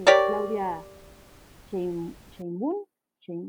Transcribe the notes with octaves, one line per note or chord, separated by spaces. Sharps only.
G4 A#4 C#5 D5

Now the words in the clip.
Claudia Sheinbaum,